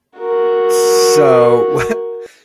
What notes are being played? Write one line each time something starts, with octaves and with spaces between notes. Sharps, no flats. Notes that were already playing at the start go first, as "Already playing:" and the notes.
F#4 A#4